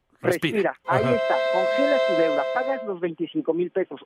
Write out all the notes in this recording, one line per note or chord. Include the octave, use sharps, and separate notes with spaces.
C5 E5